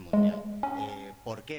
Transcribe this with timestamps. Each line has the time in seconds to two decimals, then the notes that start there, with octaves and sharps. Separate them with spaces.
0.13 G#3
0.63 C#4